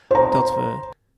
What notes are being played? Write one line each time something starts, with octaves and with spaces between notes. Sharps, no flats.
C5 A#5